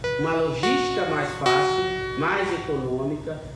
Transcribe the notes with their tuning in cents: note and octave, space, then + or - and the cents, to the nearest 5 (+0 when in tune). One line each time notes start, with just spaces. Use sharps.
B4 -25
F#4 -15
F#4 +20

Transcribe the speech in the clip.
uma logística mais fácil, mais econômica,